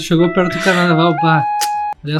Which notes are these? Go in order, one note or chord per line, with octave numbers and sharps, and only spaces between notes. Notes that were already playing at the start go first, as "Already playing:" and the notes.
E5
F5
G#5